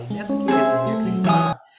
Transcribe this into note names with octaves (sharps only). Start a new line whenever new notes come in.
G#3
C#4
C4 G#4 C5 E5
A3
F#3
E3 C#5 E5 G#5 D#6